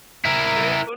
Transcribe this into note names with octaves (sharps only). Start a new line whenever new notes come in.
E4 A#4